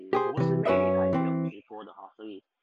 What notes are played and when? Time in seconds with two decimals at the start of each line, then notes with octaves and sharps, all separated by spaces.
0.13 G4 G#4 C5
0.37 C3 E3
0.65 F#2 C#4 B4 D#5 E5
1.13 E3 C4